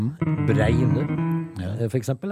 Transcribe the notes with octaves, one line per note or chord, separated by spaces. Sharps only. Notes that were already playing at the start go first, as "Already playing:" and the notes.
E3
D#3
D3
C#3
E2 E3
D#3
C3
C#3
D3
D#3
E3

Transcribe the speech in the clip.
Bregner? Ja. For eksempel?